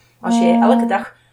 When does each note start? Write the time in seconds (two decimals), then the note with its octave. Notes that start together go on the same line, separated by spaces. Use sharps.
0.24 A#3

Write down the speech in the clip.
Als jij elke dag